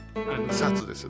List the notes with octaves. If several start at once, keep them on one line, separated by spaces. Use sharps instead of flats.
A3
A3
A3
G3
A3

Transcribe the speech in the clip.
あの察ですよ。